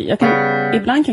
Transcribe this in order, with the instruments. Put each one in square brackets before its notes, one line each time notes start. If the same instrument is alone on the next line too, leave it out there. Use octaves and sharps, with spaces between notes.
[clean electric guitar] C#3 G3 B3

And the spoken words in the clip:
jag kan Ibland kan